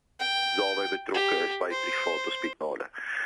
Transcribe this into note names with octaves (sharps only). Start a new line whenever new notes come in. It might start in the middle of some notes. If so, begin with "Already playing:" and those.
G5
G4
C5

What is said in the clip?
daarbey betrokke is by private hospitale.